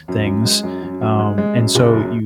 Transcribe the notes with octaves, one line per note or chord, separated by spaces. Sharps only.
F#2
F#2
G#3
F#2
F#2
F#2
G#3
G#3
F#2
F#1
F#2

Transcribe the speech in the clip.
things um, and so you